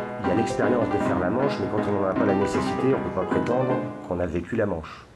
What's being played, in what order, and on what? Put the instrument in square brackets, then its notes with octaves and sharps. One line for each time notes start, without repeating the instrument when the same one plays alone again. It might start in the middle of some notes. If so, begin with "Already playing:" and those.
Already playing: [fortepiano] B2 G#3
C3 G3 G4
G4
C4
D3 G#3 B3
C4
D4
G4
C3 G3 D#4
B2 G#3
B2 G#3 D#4
C3 G3 D#4
G4
B4
C3 G3 G#4
G4
G#4
B2 G3
G#4
C3 D#3 G#3 B4
C5
D5
D3 G#3 C5